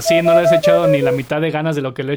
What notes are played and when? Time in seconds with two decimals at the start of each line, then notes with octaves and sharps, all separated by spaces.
0.06 E5
0.25 E5
0.44 E5
0.63 D5
0.83 C#5
1.01 B4